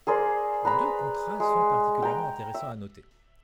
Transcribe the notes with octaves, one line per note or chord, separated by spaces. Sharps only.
G#4 A#4 C5 D5
B4 A#5 B5
G#3
G5 A#5
E5